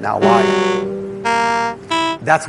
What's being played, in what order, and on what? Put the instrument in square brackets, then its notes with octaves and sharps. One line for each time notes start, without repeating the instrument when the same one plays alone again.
[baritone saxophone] F#3 [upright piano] G3
[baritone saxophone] A#3
E4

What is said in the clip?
now lie in it. That's